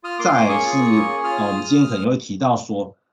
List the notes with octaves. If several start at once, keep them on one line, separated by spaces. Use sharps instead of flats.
F4 D#6 F6
A#3 C6 D6
C#4 C6 D6
G#4 C#6 D#6
F4
A#3
C#4
G#4
F4 D#6 F6